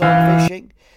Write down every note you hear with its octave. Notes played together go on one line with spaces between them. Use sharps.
E3 F5